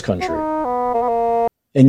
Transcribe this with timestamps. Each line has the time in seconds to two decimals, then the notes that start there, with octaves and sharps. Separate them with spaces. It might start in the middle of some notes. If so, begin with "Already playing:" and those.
0.21 F#4
0.28 E4
0.35 D#4
0.65 B3
0.94 A#3
1.02 B3
1.08 A#3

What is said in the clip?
country. And